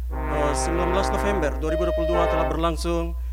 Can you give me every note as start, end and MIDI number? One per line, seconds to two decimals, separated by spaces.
0.12 1.63 48
0.12 1.63 51
1.67 2.46 75
2.13 2.50 48
2.13 2.50 60
2.13 2.50 69